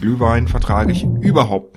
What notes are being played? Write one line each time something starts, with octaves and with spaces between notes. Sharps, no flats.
E2
D#1
D#2
F3
A#2
C#3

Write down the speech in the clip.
Glühwein vertrage ich überhaupt